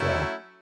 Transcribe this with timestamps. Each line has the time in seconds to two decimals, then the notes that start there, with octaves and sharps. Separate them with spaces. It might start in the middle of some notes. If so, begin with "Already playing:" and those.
Already playing: F#3 A3 C#4 E4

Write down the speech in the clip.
well.